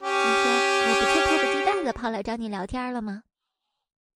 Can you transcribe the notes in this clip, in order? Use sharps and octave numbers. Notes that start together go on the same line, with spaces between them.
C#4 G4